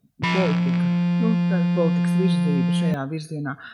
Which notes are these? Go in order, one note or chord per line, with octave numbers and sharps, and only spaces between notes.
F3 B5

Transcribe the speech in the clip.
politika. Nu, tā ir politikas virzība šajā virzienā.